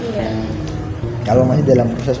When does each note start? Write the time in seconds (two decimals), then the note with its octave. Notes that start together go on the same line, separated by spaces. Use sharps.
0.19 A2
0.40 G1 D#2
1.03 A#2
1.34 G#2 E3 A3